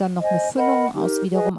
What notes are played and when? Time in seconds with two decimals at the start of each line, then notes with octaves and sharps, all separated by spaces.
0.20 C5 D#5 G#5
0.56 A#4 D#5 F#5 B5
0.94 D#4 G4 A#4
1.31 G#4 B4 D#5 G#5